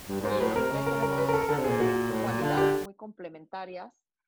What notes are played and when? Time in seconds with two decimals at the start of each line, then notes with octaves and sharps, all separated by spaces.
0.09 G2
0.20 G2
0.24 G#2 C5
0.40 A2 B4
0.56 C3 A#4
0.71 C#3
0.86 A#4
1.02 A#4
1.18 B4
1.29 A#4
1.34 A4
1.41 A#4
1.49 D3 A4
1.59 C3
1.64 A#2 G#4
1.80 A#2 F#4
2.11 A2
2.26 A#2
2.42 D3 F4
2.57 G4